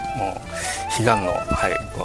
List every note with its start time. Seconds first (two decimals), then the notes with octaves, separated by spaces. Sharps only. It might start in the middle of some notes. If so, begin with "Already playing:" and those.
Already playing: G5
0.52 E5
0.63 F#5
0.76 G5
0.87 A5
1.11 A5
1.23 D#5
1.35 E5
1.47 E5
1.59 E5
1.70 E5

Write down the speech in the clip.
もう彼岸の、はい、